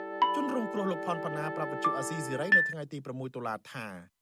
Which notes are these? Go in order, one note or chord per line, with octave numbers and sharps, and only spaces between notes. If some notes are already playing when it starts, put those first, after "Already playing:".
Already playing: G3 E4 A4
B5
D6
A6